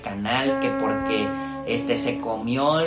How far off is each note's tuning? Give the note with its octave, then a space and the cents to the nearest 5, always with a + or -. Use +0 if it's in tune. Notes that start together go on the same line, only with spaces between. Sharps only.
C#4 -40
C#4 +20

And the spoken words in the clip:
canal, que porque este se comió